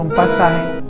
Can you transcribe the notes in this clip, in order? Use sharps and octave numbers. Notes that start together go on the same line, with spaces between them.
A#3 E4 A#4 B4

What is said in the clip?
un pasaje